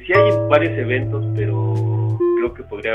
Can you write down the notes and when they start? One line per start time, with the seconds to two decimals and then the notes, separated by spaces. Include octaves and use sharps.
0.14 A2 G#4 D5 A#5
2.20 F4